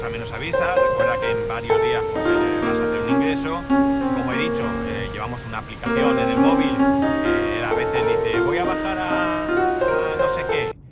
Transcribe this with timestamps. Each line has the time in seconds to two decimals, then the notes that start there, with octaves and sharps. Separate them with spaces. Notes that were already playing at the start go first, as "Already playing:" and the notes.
Already playing: A#4
0.53 C5
0.77 C5
1.00 C5
1.22 A#4
1.70 A4
2.16 D#4
2.25 F4
2.35 D#4
2.62 A#3
3.09 C#4
3.70 C#4
4.01 C4
4.32 A#3
4.63 A#3
5.86 A#3
5.96 C4
6.06 A#3
6.17 C4
6.37 C#4
6.48 C4
6.79 C#4
7.02 D#4
7.25 F4
7.71 A4
7.95 A4
8.03 A#4
8.34 F4
8.65 D#4
9.10 D#4
9.49 F4
9.57 F#4
9.81 C5
9.88 A#4
10.19 C5
10.49 A4